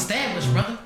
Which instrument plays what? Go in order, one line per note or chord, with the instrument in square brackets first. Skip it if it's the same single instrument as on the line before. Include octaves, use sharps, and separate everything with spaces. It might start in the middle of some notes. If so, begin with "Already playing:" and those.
[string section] D3 A3 E4 G4 C5
[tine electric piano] B2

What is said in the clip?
established, brother.